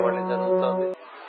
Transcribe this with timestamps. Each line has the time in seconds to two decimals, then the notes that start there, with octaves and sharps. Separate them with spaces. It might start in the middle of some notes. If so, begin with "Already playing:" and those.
Already playing: F#3
0.48 F#3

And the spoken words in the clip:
మళ్ళీ జరుగుతోంది.